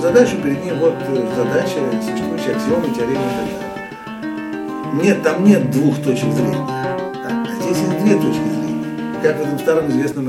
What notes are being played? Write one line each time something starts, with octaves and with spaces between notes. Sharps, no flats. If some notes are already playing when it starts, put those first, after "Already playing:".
Already playing: C3 A#3
D4
F#3
A3
F#3
C3
F#3
F#3
F#3
C3
F#3
F#3
A3
A3
F#4
D4
D4
A3
A#3
A#3
A#3
G3
A#3
G3
A4
A4
A4
A3
D#4
A4
G4
C4
D#3
C4
G4
F#3
D3
D3
D3
D3
G3
D3
F#3
C4
C3
F#3
G4
C4
A#3
A#3
F#3
D#3
D#3
D#3
A#3
D4
A#3
A#3
A#3
A#3
G3
G3
D#4
F#4
F#4
D#4